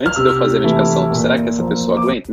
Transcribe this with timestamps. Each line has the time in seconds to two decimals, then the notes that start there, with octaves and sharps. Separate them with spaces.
0.06 F6
0.16 C3 E6
0.64 E3 A3 E4
1.11 A#2
1.58 F3 A#3
1.97 D6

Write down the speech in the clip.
Antes de eu fazer a medicação, será que essa pessoa aguenta?